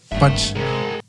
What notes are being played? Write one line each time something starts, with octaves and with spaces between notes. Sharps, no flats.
D#1 G#1 G2 A3 E5
C3 G#3 G#4 A#4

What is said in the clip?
pač